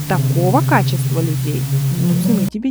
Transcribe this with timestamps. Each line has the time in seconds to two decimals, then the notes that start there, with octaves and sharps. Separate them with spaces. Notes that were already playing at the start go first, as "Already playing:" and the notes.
Already playing: D3
0.14 C3
1.63 C#3
1.91 F3
2.11 F#3
2.21 G3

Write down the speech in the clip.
такого качества людей, ну, цены тебе